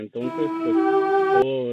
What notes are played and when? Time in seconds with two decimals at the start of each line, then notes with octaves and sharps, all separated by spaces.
0.24 E4
0.78 G4